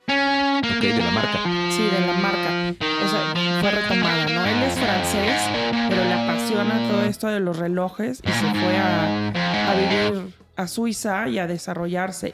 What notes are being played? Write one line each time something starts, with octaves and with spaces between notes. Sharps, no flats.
C#4
A#3
A#3
A#3
G#3
F3
D#3
F3
G#3
A#3
G#3
A#3
A#3
G#2
F2
F2
G#2
F2
G#2
A#2
A#2
A#2
G#2
A#2
G#2
G#2
F2
G#2
F2
G#2